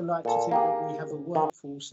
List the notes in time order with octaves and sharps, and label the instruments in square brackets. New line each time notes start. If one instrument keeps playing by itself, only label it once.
[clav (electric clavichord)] A#2 A4
A#3 G4 G#4
D#3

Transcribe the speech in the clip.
like to think that we have a workforce